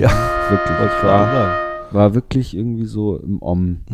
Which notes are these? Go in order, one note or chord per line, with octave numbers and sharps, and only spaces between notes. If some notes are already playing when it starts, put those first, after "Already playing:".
F4 D#5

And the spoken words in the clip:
Ja, wirklich. Wollte Ich war, sagen. war wirklich irgendwie so im Om.